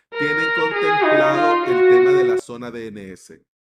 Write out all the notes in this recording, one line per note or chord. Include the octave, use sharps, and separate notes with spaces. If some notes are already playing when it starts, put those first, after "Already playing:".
A#4
G#4
D#4
F4
F#4